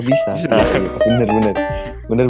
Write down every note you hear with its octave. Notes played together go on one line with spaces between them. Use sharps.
E5
G3 B3 D#4 F#4 D#5
D#5
G#5 A5
D4 G4